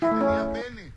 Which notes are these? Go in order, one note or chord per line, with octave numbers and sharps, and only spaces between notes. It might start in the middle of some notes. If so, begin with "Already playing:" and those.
E4
A3
C#4